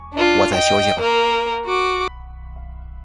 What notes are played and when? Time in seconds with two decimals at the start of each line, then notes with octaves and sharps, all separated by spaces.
0.14 D4 F4
0.55 D#5 G5
1.00 A#3 A#4
1.66 F#4 D6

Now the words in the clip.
我再休息吧。